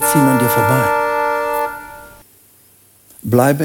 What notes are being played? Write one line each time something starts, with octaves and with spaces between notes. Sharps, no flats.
D4 A#4 A5